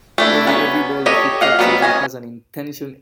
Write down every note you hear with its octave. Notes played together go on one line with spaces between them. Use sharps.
A3 D4 E4
F#3 B3 C#4
G4 A4 C#5 D#5
D#5 F5 F#5
F#3 G3 B3 C4
C#4 D#5 G#5